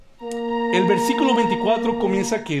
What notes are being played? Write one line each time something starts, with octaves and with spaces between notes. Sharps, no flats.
A#3 A#5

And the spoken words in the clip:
El versículo 24 comienza que